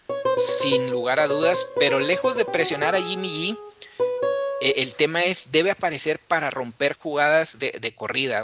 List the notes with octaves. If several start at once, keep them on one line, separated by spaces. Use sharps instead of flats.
C#5
C5
B4
C#5
C5
B4
C#5
C#5
C#5
C5
B4
A#4
C5
C#5
C5
B4
G4
F#4
G#4
A4
G#4
B4
C#5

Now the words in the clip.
sin lugar a dudas, pero lejos de presionar a Jimmy G, el tema es, debe aparecer para romper jugadas de, corrida.